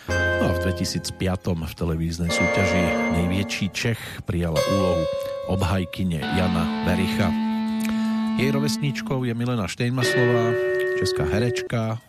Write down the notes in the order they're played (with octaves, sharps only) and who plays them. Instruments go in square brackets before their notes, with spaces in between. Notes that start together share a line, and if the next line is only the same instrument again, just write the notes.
[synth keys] F2 G#3 C5 G6
[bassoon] F2 [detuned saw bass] A#3 [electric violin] C#5 C7 [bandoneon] D5
[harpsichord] C5 C#5 C6
[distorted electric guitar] A3 F#5
[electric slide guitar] F#4 D5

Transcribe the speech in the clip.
No a v 2005 v televíznej súťaži Největší Čech prijala úlohu obhajkyne Jana Vericha. Jej rovesníčkou je Milena Štejnmaslová, česká herečka,